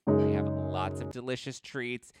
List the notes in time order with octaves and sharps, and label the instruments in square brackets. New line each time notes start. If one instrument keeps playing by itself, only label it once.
[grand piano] F#2 C#3 G#3 D#4